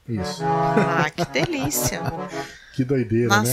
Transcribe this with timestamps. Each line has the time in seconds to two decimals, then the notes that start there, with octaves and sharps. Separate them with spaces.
0.15 D3 F#3
0.37 C#3 E3
1.26 C#3
1.37 A2
1.48 B2
1.59 C#3
1.71 B2 D3
1.93 C#3 E3
2.08 E3
2.15 D3 F#3
2.30 C#3 E3